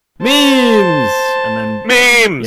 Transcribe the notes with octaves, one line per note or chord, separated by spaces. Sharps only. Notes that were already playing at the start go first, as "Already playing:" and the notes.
C5 A5